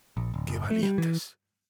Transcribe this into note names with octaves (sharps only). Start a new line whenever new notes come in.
A#1
D1
F#1
A3
G3
E3